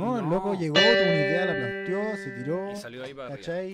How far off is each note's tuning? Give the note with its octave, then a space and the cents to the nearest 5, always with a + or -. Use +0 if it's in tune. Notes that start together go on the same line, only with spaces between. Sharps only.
G3 +0 D5 -25